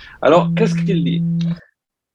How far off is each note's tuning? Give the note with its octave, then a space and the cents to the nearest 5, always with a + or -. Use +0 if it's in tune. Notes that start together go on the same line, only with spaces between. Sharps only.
E3 +35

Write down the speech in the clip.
Alors, qu'est-ce qu'il dit?